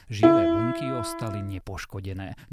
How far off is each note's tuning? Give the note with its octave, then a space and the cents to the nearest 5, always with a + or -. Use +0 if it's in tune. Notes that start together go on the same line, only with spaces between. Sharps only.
E4 +20